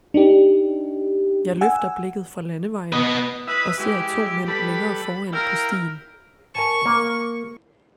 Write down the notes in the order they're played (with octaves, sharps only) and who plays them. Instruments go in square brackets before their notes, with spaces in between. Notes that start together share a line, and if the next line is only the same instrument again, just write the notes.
[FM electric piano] D4 D#4 G4
F#5 G#5 E6
[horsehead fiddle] B3 [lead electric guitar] B4 D#5
[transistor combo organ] E4 D#5 E5 [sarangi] B4
[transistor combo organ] G#3 E4 [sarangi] G4
[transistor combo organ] G3 A4 B4 [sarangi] B5
[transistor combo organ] E4 F5 G5 [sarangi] A#4
[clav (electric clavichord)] A#4 G#5 A5 [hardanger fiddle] C#6
[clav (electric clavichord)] A#3